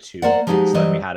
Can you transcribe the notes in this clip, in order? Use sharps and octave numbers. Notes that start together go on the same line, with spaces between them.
A#3 A#4 C5 D5 F#5
F3 G3 G#3 D#4 F#4 G4
E3 F#3 G3 C5 D#5